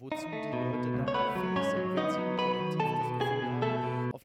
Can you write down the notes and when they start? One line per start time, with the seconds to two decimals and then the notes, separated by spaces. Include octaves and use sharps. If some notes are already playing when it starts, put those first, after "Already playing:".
0.12 D#4
0.33 A3
0.53 B2
0.74 B2
0.94 C#2
1.08 C#5
1.14 A3 B3 B4
1.36 F#3
1.56 G#2 C#4 C#5
1.77 F#3
1.97 B3 D#4 D#5
2.18 F#3
2.38 F#3 B4 B5
2.60 D#3
2.80 B2 A4 A5
3.01 B2
3.21 B2 G#4 G#5
3.42 B2
3.62 B2 A3 A4
3.83 B2